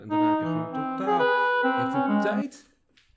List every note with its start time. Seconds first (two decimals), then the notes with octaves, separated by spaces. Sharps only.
0.11 D#4
0.41 E3
0.72 C4
1.07 G#4
1.19 B4
1.64 C4
1.93 C#4
2.08 G#3